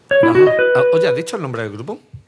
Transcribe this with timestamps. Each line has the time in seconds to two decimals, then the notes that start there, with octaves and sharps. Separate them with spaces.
0.11 C#5
0.23 E4
0.35 F#4
0.47 D#5
0.59 B4